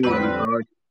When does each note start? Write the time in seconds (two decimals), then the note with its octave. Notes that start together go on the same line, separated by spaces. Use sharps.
0.03 F2 D3 G3 C4 B4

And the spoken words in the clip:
euh.